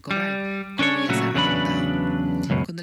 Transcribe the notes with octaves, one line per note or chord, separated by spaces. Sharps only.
G3
C#4 D4 A4 C#5
A#2 C#3 F#3 A3 F#4
E2 C#3 F#3 D4 B4 B5
C#2 F#2 B2